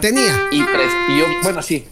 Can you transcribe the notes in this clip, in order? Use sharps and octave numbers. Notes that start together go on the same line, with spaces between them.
G4
F4
G4
F4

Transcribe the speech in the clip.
Tenía. Y, y bueno, sí.